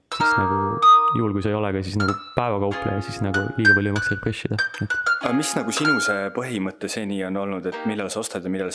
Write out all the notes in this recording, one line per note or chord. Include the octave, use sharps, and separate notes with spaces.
E6
A#3 D#4 F6
D#6
F6
E6
C#4 F4 G#4
F#6
G6
F#6
G6
G6
F#6
F6
C#4 F4 G#4
E6
F6
A#3 D#4 G4